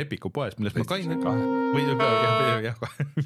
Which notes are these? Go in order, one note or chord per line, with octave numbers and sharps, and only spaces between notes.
C4 A#4
A3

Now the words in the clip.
Epiku poest, millest ma PlayStation ka kahe peal. või jah, jah,